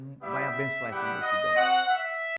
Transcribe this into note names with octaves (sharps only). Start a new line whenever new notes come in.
G3 B3 E4 G4 E5
G3 B3 E4 G4 F#5
D#5
C4 F#4 F#5
E5